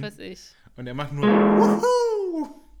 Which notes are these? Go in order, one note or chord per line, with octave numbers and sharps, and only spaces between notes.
E3 G#3 A#3